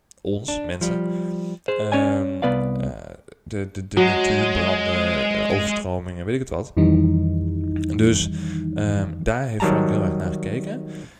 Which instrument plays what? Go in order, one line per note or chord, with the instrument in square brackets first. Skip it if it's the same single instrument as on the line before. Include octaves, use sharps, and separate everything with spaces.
[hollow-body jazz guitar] D4
F3 G3
G#4 C5
C#4 C#5 D5 G#5
C2 B3 B4 D5 F5
[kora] F#3 [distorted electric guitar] G#3
[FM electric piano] F2 D#3 E3 G3 D#4
[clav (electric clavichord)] D#3 F#3 G3 A5 A#5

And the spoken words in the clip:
ons, mensen. Uh, de, de, de natuur, branden, overstromingen, weet ik het wat. Dus um, daar heeft Frank heel erg naar gekeken.